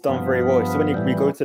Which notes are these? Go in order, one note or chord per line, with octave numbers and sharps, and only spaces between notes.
G2 F3 B3
A2 E3 G3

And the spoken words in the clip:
done very well. So when he, we go to